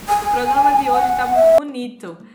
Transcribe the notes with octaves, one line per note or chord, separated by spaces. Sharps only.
G#5
F#5
E5